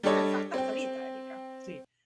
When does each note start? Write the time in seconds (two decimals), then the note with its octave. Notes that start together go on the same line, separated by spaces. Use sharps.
0.03 G3 D4 G4 A4 C#5 D#5
0.54 C4 G5